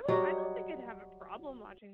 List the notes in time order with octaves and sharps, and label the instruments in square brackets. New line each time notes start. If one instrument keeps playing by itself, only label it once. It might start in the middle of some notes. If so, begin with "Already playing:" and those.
[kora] F#3 G3 D#5